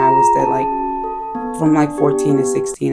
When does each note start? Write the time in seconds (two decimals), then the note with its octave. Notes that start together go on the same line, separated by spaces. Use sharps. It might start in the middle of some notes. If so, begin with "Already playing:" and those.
Already playing: F4 A#5
0.09 G#4
0.40 C#4 A5
0.72 F#4
1.04 A4
1.35 B3
1.66 D4
1.98 G4
2.29 B3